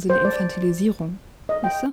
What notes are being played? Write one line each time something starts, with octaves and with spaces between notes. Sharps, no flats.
C5
D5
D#5
G5